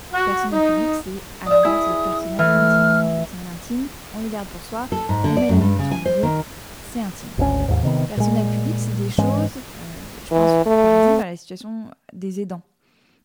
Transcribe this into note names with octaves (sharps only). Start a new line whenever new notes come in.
F#4
D#4
D5 E5 D#6
E4 G#4
E3 A3 F6
A4
G#2
D3
D5
F#2
G2
C#3
G#5
C5
D#3
G#1 D2 C#4
D#2 G#2
C3 D#3 B3
A#2 G#3
G#2 E3 G#3 C#4
E3
A3